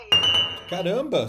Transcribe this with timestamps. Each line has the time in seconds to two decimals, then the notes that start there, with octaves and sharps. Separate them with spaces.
0.12 F7
0.23 F#7
0.34 F#7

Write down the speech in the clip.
ele. Caramba,